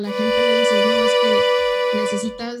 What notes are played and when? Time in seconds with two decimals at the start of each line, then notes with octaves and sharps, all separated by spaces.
0.10 B4 D5